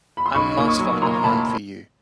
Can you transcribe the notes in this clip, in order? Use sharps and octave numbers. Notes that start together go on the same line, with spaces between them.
B5
C6
B1 B5 C#6
A#2
C#6 D#6
F#3
A#2 A#5 C6
A#2 A5 B5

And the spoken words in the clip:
I must find a home for you